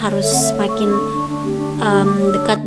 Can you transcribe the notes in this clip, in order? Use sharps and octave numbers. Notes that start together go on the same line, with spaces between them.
C#5
A4 E5
A4 F#5
E5
C#5
A4 C#6
D4
C#6
D4
D4
D4
G4
D4
D4
G4
G4 D6
C#5
E6
D4